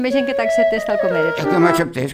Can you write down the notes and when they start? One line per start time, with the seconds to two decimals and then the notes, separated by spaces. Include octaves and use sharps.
0.10 C#5
0.43 E5
0.77 D#5
0.88 D#5
0.99 C#5
1.11 A#4
1.44 G4
1.61 E4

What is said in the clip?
més gent que t'acceptés tal com eres. No? que m'acceptés,